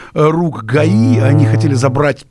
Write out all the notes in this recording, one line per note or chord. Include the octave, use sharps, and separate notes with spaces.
A2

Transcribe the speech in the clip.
рук ГАИ, они хотели забрать